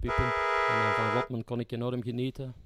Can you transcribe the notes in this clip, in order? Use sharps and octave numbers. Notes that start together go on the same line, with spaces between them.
G#4 A#4 B4 E5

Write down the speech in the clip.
Pippen. En dan van Rodman kon ik enorm genieten.